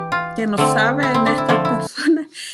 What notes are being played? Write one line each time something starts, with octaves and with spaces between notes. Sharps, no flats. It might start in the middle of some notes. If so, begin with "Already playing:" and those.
Already playing: E3 G4
F4
D3 A3 C4
E4
C4
D4
E4
D3 F3 A3 D4
E4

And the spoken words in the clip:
que no saben estas personas.